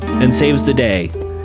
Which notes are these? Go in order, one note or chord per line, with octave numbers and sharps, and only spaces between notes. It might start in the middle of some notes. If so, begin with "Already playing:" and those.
G3
D#4
A3